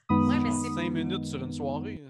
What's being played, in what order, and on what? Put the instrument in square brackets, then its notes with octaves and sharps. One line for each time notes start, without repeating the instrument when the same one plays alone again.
[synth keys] F#2 D#3 G#3 B3 D#4 B5 D#6